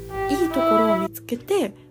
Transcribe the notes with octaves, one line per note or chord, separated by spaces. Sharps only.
G4
E4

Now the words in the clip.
いいところを見つけて